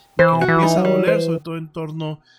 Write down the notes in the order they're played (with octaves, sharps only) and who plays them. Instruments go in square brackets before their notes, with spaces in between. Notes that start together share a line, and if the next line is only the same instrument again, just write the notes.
[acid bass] E3 [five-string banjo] C5
[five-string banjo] F#4
[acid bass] E3
[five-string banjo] D#4
[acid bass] F#3
[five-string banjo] G3
[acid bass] E3 [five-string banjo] C5